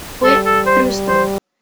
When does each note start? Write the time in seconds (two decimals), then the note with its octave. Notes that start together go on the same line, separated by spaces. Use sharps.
0.24 G3 A4
0.46 A4
0.66 C5
1.08 C5